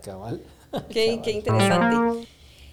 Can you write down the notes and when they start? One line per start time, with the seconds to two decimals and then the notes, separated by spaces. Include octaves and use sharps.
1.48 A2
1.59 G3
1.70 F3
1.81 A#3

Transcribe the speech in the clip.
Cabal. Qué, qué interesante.